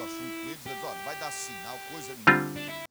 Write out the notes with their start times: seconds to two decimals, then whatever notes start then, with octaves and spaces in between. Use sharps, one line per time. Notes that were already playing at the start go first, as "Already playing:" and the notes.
Already playing: E4
0.66 G4
2.27 D3 G3 C4 F4
2.56 D4
2.68 E4